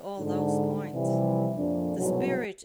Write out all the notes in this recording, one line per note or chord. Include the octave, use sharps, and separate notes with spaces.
G#2 D3
C3 E3 F3 G3
F2 A#2 D4
C2 G#2 B2 F#3